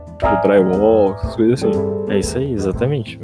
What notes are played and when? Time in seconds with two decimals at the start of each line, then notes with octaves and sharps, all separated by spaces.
0.22 D5 E5 G#5 A#5 D#6 F6
1.61 G3 G#4 A4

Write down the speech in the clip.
o drywall, essas coisas assim. É isso aí, exatamente.